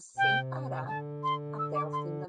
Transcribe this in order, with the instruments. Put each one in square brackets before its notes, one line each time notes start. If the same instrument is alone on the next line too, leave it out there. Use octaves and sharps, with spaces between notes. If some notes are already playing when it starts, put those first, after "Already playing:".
[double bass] C3 [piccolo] G5
[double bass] D3 [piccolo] A5
[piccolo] C6
E6
D6
C6